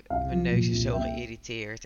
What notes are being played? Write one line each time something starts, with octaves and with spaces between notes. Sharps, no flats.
C2 F5
F3
A#2
C2
A#3 E5 G5